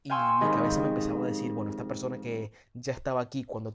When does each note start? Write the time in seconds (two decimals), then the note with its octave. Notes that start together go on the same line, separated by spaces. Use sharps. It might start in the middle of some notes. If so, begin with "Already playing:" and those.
0.10 F5 G5 G#5 C6 C#6 E6
0.41 F2 D#3 G#3 D#4 G4 B5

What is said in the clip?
Y mi cabeza me empezaba a decir, bueno, esta persona que ya estaba aquí cuando